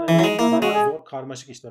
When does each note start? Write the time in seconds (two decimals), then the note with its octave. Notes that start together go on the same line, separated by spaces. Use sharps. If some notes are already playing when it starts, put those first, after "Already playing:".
Already playing: E4
0.08 E3
0.19 F#3
0.24 G#3
0.38 A#3 E4
0.51 E4
0.61 G#3 F#4
0.73 G#4